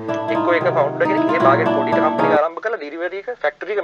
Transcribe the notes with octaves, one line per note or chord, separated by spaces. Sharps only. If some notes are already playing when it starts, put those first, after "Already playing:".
Already playing: A2
D4 E4
E4
D#4 F4
C3 D#3 F#3
D#4
E4
F4
A#2 F#3 E4 F#4
D4 E4
D4 E4
C#3 F3 C#4 D#4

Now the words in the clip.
එක්කෝ එක ෆවුන්ඩර් කෙනෙක් ඒ බාගෙට පොඩිට කම්පැනි එක ආරම්භ කරලා ඩිලිවරි එක ෆැක්ටරි එක